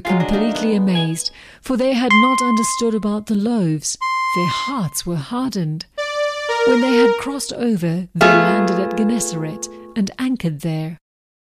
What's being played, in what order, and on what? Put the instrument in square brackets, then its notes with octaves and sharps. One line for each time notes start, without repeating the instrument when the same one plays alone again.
[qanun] F#3 G#3 G#5 [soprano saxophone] F4
[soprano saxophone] D4 [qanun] D#5
[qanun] A3 A#3 D#4
G#3 B3
[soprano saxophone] G#5
[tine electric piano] C6
[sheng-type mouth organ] C6
[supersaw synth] D5
A#4
[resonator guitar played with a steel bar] A3 B3 F4 G#4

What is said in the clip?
completely amazed, for they had not understood about the loaves. Their hearts were hardened. When they had crossed over, they landed at Gennesaret and anchored there.